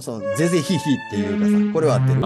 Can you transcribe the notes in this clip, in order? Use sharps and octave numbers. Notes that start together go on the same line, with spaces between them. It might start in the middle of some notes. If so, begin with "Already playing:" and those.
C#5
A5
G#3
C3